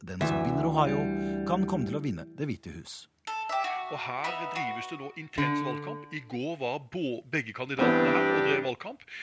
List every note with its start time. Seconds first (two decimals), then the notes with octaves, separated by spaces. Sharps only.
0.21 D2 E3 E5
0.87 G3
3.27 A4
3.49 G4 E5
3.64 F#4
4.24 B3 D#4 E5 B5
4.56 F#4
5.38 D3
7.79 G2 E3 B3 C4 D4 G4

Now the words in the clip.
den som vinner Ohio, kan komme til å vinne Det hvite hus. Og Her drives det nå intens valgkamp. I går var begge kandidatene her og drev valgkamp.